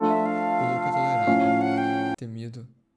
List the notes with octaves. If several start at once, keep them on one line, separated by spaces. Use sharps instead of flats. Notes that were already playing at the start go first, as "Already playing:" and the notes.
Already playing: F3 A3 D4 F4 A4
E5
F5
F5
A2 F3 A3 C#4 E4
F#5
G5